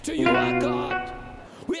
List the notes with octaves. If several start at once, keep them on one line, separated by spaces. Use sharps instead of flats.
C3
B2 F4
F#4
F4
F#4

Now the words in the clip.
to you, our God. We